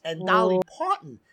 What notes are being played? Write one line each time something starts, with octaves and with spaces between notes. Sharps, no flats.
F#3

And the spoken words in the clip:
and Dolly Parton?